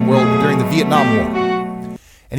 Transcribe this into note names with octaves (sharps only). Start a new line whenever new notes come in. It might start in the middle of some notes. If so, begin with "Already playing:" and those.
Already playing: B2 F#3 A3
G#4
G4
F#4